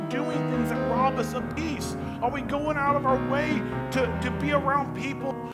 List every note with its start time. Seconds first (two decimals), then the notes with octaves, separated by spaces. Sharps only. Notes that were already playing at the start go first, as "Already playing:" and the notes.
Already playing: D#3 G3 E4
0.11 B3
0.32 D#3
0.53 D#2
0.75 C4
0.96 G#3
1.17 D#2
1.39 E1
1.60 F#3
1.81 C#3
2.02 G#2
2.23 A#1
2.45 G#3
2.65 D#3
2.87 B2
3.08 B1
3.29 B1
3.50 G#3
3.72 C3
3.93 E2
4.14 G3
4.35 D#3
4.57 F#3
4.78 B2
4.98 B2
5.20 A#3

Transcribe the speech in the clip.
doing things that rob us of peace? Are we going out of our way to, to be around people